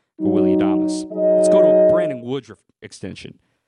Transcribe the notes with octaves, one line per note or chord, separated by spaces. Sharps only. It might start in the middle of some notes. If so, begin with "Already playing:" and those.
F#3 D#4
F#3 D#4 G#4 D#5